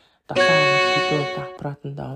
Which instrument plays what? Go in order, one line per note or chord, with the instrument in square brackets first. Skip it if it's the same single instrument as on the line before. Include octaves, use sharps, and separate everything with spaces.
[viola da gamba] F#4 [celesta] C#5 G#6